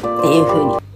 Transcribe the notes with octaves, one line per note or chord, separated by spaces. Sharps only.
A#2 D5
C5
A#2
C5
G3 D5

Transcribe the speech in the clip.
ていうふうに、